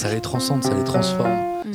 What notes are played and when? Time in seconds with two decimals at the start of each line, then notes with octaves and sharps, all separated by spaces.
0.04 F4
0.35 C4
0.64 C3
0.94 F#3
1.25 F4